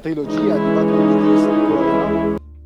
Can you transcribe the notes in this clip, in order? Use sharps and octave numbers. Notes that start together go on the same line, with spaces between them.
E3 G#3 C#4 D#4
E4
D#4
D#4
D#4
E4